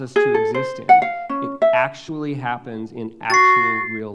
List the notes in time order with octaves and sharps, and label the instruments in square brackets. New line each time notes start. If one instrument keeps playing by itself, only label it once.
[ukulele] G#4
A4
C5
F#5
F5
C#4
E5
[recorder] F#4 [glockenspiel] A6 C7